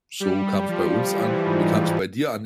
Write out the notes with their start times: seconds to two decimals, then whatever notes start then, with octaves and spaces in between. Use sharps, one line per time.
0.20 G3
0.68 F3
1.15 E3
1.46 G#2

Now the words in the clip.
So kam es bei uns an. Wie kam es bei dir an?